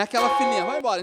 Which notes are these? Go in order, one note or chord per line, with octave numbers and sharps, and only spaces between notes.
F#4 C5 G#5